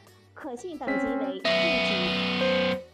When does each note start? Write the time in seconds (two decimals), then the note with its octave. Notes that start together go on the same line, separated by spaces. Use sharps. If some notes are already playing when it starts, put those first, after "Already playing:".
0.87 C4 C#4 B6
1.45 F#2 B3 E5 A#6
2.41 C5